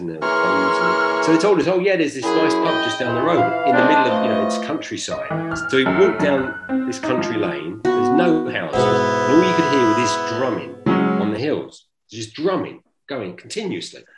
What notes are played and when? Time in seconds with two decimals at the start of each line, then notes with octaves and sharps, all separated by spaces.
0.22 E3 A#3 G#4 C#5 C6 F6
2.22 F#2 E4 G#4
2.64 D#5 G5
3.04 D2 A#2 E4
3.36 E3 F5
3.72 G#3 C4 D4
4.07 E3 F3 A3 D#5
5.11 D#5
5.30 E3
5.51 F6
5.86 F#2
6.03 A3
6.20 F#2
6.38 F#6
6.69 C4
7.03 D#4
7.18 F3
7.85 B3 F#4
8.73 G#2 B2 B3 E4
10.86 F#3 G#3 C#4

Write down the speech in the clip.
and there were bombs and all. So they told us, oh yeah, there's this nice pub just down the road in the middle of you know it's countryside. So we walked down this country lane. There's no houses, and all you could hear was this drumming on the hills, just drumming going continuously.